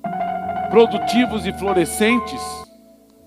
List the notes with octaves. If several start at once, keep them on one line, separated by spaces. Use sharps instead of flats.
F#3 F5
F#5
F5
F#5
F5
F#5
E1 F5
F#5
F5
F#5
F5
D#3 F#5
F5
F#5
F5
F#5
D#2 F5
A3 F#5
A3 C6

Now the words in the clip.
Produtivos e Florescentes,